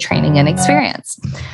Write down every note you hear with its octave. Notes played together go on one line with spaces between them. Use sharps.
F#2 C#3
C#3 F#5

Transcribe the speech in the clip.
training and experience.